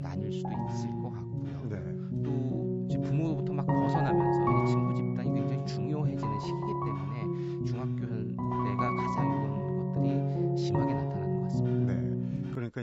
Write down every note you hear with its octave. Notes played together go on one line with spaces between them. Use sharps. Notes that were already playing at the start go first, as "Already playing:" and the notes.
Already playing: C#3
F#3
G#5
A#2 A#5
F3
C#3
F#3
B2
F#3
C#3
F#3
C#3 A#5
G#5
F3
A#5
B2 C#6
F#3
C#3
F#3
C#3
B5
F3 A#5
B5
C#3 C#6
F3
B2
F#3
B2 B5
B5
C#6
F#3 C#6
B5
C#3 A#5
F#3
C#3
F3
C#3 A#5
F#3
B2
F#3
C#3